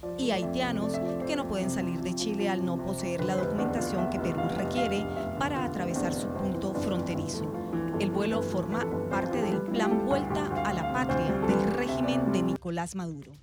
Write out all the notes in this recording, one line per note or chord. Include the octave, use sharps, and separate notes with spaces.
F3 D5
A3
D5
F2 E5
C3
A3 D5
E5
F3 D5
F2 C5
F2
C3
F3
F3
F3
F3
C3
C3
F2
D3 B4
C5
F1 B4
E2 D4
D3 F4
E2 E5
F1
F1 F5
F1
F1 F5
F1
F1 E5
D3
D3 F4
F1
C4
E2 D4
F1
G1 C4
E3
G1 D4
F2
G1 E4
A3
A3 F4
E3
G1 A4
A3
G1 B4
E3
F2 B4
A4
G1 B4
F2 C5
F4
E3 G4
A4
G3 B4
E4
G3 F4
G4
G3 A4
D2
D2 G4
D2
F5
D2
F5
C3
D2 C5
G3
A4
G3 B4
G3
C3 E5
C3 D5
E5
G3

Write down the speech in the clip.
y haitianos que no pueden salir de Chile al no poseer la documentación que Perú requiere para atravesar su punto fronterizo. El vuelo forma parte del plan Vuelta a la Patria del régimen de Nicolás Maduro.